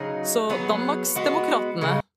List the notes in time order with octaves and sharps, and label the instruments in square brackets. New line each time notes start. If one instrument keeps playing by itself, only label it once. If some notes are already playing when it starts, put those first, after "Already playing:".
Already playing: [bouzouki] C#3 F#3 D#4 G#4
F#3 B3 G#4
G#3 B3 F#4
C#3 G#3 D#4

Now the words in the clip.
Så Danmarksdemokratene,